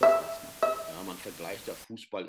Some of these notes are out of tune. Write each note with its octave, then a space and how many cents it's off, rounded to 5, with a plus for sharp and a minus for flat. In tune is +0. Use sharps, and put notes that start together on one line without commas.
E5 +15
E5 -30